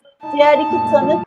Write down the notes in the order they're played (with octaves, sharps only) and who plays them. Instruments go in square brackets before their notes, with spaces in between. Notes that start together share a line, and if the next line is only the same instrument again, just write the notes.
[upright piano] D#4 [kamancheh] A5
[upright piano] D#4
D#4
A#2
A3
F3